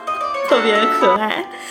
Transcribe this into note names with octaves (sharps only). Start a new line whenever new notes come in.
D#5
D5
C#5
A#3 D4 F#4 A4 C5
E5
E5
B3